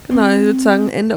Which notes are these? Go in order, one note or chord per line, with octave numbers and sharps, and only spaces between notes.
C4